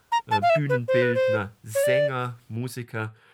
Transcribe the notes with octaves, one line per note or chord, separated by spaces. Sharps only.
A#5
A5
F5
E5
B4
C5
B4
C5
C#5
D5